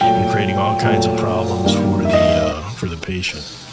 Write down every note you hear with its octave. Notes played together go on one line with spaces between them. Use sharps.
A#2 F#3 A3 G5
A#2 F#3 A3
G2 D#3 G3 A#3
E5
D#5
E5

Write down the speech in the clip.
and creating all kinds of problems for the uh, for the patient.